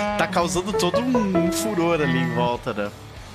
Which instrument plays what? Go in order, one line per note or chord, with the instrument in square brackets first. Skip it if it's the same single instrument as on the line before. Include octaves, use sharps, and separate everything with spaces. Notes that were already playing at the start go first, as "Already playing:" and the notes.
Already playing: [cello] G#3
F#3
[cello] E3 [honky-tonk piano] A4
[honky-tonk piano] C#5
B4
E4
[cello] G#3
E3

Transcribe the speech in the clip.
tá causando todo um furor ali em volta, né?